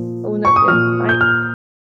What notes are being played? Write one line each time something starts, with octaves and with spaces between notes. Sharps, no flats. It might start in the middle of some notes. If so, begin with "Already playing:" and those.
Already playing: A#2 F3
C#6
D#6
A#2 F3 F6
G6
F6